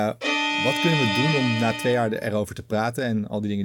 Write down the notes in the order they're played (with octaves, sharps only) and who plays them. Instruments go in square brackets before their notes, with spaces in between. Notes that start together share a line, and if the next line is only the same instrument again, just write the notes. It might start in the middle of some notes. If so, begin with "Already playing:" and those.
[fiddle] D4 D#5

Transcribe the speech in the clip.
Wat kunnen we doen om na twee jaar erover te praten en al die dingen